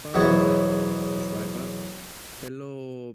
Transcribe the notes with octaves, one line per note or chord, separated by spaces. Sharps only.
B1 E2 G#2 E3 E4 C#5